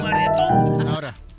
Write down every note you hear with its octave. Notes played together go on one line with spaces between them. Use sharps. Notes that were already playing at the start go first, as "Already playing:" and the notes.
Already playing: G1 G2 D#3
A5
E5
F#5
E1 D#2 D#3 G3 G5